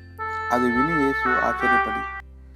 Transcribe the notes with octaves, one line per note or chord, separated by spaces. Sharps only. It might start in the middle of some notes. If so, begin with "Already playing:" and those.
A4
F#4
G4